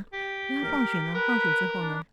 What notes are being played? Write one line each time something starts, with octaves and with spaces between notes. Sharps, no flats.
G4
A#4
A#4 B4
D4